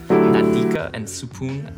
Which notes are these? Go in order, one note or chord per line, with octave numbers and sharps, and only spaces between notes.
D3 F#3 A3 E4 G4